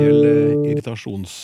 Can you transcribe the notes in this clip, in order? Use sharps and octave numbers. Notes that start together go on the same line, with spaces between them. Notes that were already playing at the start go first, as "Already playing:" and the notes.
Already playing: D3